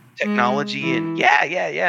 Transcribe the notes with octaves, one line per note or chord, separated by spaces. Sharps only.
G#3
E3